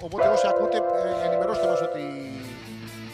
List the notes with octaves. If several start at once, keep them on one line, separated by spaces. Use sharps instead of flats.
F4 B4 C5 D5 E5 F5